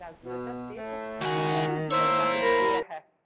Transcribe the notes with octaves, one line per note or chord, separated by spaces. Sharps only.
B2
A2 A3
C#2 D#3 F#4 G#4
A#3 E4 C5 C#5 E6
A#4 B5